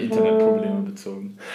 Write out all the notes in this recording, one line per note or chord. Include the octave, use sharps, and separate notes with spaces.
A3